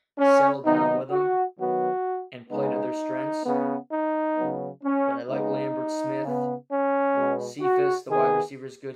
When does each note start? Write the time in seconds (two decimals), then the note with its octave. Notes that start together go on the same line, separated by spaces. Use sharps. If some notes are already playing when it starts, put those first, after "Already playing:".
0.18 C#4
0.65 D#3 F#3 B3 D#4
1.11 F#4
1.57 D#3 F#3 B3 F#4
2.50 C#3 G#3 B3 D#4
3.44 C#3 B3
3.90 D#4
4.36 C#3 F#3 B3
4.83 C#4
5.29 C#3 G#3 B3 D#4
6.22 C#3 B3
6.69 C#4
7.16 B2 G#3 B3
7.61 F#4
8.08 D#3 B3 G#4